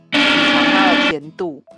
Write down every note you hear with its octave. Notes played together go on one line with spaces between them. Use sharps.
C#4 D4